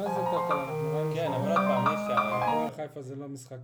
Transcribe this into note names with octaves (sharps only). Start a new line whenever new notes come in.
F3 G#5
G#5
A#5
C6
D6
D#3
F3 A#5
G3
G3 D6
C6
A#5
G#3 D6
D#6
D6
C6
G#5
A#3 A#5